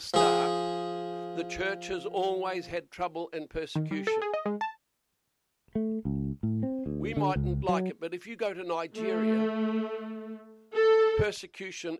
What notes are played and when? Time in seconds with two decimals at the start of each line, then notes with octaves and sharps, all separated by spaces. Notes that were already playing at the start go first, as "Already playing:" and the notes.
0.14 F3 G#4
3.76 D#3
3.91 G3
4.07 A4
4.22 G#4
4.34 D#5
4.46 G#3
4.61 A5
5.75 A3
6.05 C#2
6.43 A2
6.63 C4
6.86 D2
7.17 D3
7.36 C#2
7.69 F#3
8.96 A3
10.75 A4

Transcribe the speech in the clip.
start, the church has always had trouble and persecution we mightn't like it, but if you go to Nigeria, persecution